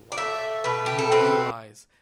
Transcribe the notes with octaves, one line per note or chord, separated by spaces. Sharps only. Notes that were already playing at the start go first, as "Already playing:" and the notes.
D5
A3 E5
B2 B4
G4
A4
C4 B4